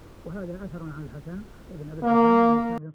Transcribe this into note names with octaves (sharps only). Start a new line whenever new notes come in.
A#3